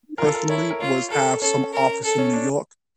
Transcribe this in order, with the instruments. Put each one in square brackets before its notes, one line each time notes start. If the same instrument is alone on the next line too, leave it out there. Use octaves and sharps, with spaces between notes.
[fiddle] F4 [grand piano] A#4
[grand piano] A4
A#4
[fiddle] E4 [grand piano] C#5
[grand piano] A#4
[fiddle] F4 [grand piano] C#5
[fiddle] A4 [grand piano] A#4
[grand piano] C#4 [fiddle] A4
[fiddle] A#4
A4
[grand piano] C#4
D4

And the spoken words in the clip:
personally was have some office in New York